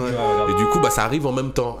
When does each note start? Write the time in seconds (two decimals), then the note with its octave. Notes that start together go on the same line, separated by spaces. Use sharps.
0.20 G#4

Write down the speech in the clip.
Ouais. Ouais. Et du coup, bah, ça arrive en même temps.